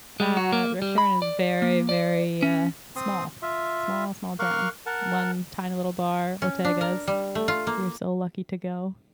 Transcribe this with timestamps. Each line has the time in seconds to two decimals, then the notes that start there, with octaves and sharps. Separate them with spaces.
0.20 G#3
0.37 F#4
0.53 A#3
0.82 G3
0.98 B5
1.22 D5
1.62 A#3
1.89 D5
2.43 C#4
2.96 C4 C6 D#6
3.42 F4 E5
4.39 A#4 F5 C#6 D6 F#6
4.86 A#4 F#5 A5
6.42 C#4
6.65 D4
6.81 A#4
7.08 G3
7.35 A3
7.48 F4
7.67 A#3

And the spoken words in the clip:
Uh, Rosharon is very, very uh, small, small, small town. One tiny little bar, Ortega's. If you're so lucky to go.